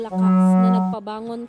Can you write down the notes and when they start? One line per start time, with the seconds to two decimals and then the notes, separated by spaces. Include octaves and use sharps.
0.11 F#3